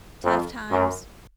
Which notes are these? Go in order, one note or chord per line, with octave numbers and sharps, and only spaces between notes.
F2
F#2